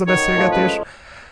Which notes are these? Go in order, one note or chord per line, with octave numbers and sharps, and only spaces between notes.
D#3 C#5 F#5
A2 F3
G#3 C#4 B4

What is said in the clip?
a beszélgetés.